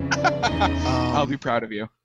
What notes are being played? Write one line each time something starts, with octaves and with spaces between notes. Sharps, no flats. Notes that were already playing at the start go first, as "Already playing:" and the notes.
Already playing: F2 C#3 E3
D4 D5
E2 C#3 E3 D#4 D#5
D#4 D#5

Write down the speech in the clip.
Um, I'll be proud of you.